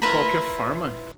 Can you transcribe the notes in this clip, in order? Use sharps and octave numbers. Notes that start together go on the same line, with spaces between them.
E4 F4 B4 E5 A#5 B5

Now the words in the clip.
qualquer forma,